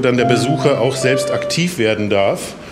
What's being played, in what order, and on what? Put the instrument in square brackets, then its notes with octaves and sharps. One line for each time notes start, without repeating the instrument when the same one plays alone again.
[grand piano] C3 [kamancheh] F5
[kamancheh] E5
D5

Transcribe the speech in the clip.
dann der Besucher auch selbst aktiv werden darf